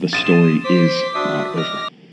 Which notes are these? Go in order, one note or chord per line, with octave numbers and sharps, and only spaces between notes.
C6 D#6 A6 D#7 E7
C5 C6 D6 B6
D4 F#4 E5 D#6
D#5 D6 F6 A#6